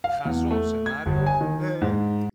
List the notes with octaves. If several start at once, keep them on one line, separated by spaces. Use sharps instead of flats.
F5
E2
A3
G#6
G1
G#5
D#3
G#2